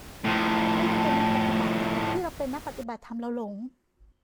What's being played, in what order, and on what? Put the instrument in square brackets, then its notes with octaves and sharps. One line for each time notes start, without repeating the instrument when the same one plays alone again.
[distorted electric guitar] A2 F3